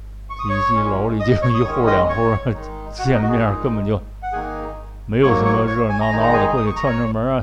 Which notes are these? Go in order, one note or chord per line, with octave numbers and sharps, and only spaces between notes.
C#6
D#6
C#5 C#6
A#2 G#3 C#4
D#5 D#6
C#5 C#6
D#6
D#3 G#3 C#4 C#5 C#6
D#5 D#6
C#5 C#6
D#3 G#3 D#4
F#4 F#5
D#4 D#5
F#4
G#4
A#2 G#3 D#4
F#5
D#3 A#3 D#4 G#4 G#5
G#2 F#3 A#3 C#5 C#6
C#5 C#6
C#5 C#6
G#5
A#5
D#3 G#3 D#4 G#5
A#5
G#4 G#5
D#6
C#6
A#5
C#5 C#6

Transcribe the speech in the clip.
一一楼里就一户两户见了面，根本就没有什么热热闹闹的过去串串门啊。